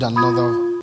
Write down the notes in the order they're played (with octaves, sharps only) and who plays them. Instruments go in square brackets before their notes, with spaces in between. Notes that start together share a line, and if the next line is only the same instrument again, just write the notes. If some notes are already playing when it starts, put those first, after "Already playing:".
[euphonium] F4 [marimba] B5 D#6 G#6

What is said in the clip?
another.